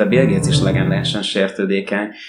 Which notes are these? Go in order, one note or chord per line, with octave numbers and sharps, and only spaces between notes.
E2 C3 E3
D3
E3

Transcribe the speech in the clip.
a Bill Gates is legendásan sértődékeny.